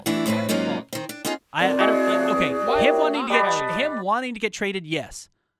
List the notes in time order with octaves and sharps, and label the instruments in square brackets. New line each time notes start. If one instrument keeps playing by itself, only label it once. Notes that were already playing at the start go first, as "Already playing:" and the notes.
[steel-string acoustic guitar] E3 A3 B3 D4 E4
E2 A2 C4 G#4 B4
G#2 F#3 A#3 C#4 D#4 F4
D#3 C4
D4
B3 C#4 D#4 F4 G#4
[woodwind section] D2 A#2 D#3 [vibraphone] C4 [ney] D5
[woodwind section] E4 D#5 [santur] F#4 G#4
[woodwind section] C#3 F3 A3
E2
[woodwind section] C#4 G4 E5 [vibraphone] A#4 G5
[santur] G3 B4 D5 [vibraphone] D#5 [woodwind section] A5 D#6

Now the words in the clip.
I think it's Kyrie's fault. I, I don't. Uh, okay, Why him wanting to get Kyrie's him fault? wanting to get traded, yes.